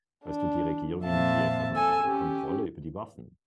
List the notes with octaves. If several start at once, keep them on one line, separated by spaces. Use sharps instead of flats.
D4
F2 A#2 E5 F5 A5
A4 G#5 E6
C#4 G4